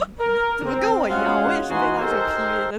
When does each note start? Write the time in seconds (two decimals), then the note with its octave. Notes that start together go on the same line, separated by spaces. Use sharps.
0.20 A#4
0.65 C4
1.10 G#3 C#4 F4 F#4 G#4 F#5
1.69 E3 D#4 F#4 G#5 C6
2.01 D#4 G4 A4 A#4 C5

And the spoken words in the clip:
功了怎么跟我一样？我也是被大硕 PUA 的。